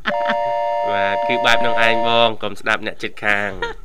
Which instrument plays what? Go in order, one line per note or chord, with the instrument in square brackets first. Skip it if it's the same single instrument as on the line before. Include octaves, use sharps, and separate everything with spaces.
[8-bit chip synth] D5 F5 A#5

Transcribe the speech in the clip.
បាទគឺបែបនឹងឯងបងកុំស្ដាប់អ្នកចិត្តខាង